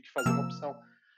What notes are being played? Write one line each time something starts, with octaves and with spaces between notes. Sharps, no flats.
F6
C3 F3 A#3 E6